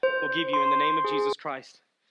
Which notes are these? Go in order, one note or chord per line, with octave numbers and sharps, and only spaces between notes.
C5
C6
G#4